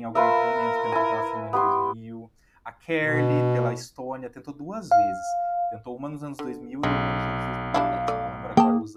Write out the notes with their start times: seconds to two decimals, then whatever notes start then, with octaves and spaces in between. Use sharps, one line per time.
0.15 F4 A#4 B4 E5
0.92 E4 G#5
1.53 B3 G4 C6
3.04 B2
4.91 F5
6.39 D3
6.83 B1 G#3
7.74 G3 D4 E4 F5
8.08 A3 D5
8.57 A#3 G#4 G5 A5